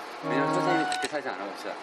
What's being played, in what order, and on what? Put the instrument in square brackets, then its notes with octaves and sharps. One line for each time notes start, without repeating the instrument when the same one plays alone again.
[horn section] D#3 C#4
[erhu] F#5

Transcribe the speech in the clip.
왜냐면 선생님이 그때 살지 않아보셨죠.